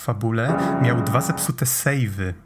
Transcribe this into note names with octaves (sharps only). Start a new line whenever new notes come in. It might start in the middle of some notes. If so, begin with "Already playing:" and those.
F#1 F2 C#3 E3 G3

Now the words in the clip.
fabule. Miał dwa zepsute savey.